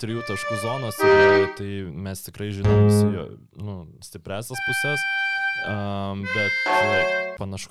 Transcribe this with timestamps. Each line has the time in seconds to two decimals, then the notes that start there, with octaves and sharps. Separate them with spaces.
0.13 D5
1.00 D#4 G4
2.64 G#2
4.55 G5
6.25 C5
6.66 F#3 A3 C#5